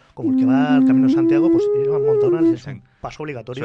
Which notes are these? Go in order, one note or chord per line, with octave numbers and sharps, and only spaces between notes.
E4
C4
C4
E4
G#4
A4
G#4
F4
E4